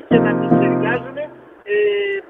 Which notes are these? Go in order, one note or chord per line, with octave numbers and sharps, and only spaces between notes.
C3 F3 A#3 D#4
C3 F3 A#3 D#4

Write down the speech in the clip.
και να μιζεριάζουν ε,